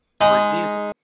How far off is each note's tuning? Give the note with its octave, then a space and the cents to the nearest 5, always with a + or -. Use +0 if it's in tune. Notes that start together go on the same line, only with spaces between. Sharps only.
G#3 +0 D#4 +0 B5 +45